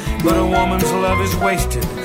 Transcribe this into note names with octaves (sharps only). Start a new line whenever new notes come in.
E4
F5
A#4
C6
F5